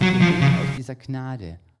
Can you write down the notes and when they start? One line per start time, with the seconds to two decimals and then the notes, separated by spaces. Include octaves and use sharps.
0.02 F#3
0.21 F3
0.41 C#3